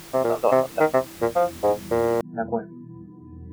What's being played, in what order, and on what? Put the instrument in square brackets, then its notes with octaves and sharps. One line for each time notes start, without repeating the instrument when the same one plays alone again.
[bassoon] C3
A#2
C3
D#3
C3
A#2
F3
G#2
A#2